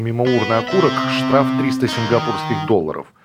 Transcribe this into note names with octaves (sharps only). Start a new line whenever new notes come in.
B3
C4 E5
A#3 D#4
D#3